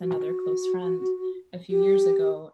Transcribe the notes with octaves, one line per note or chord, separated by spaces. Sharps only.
F#4
G4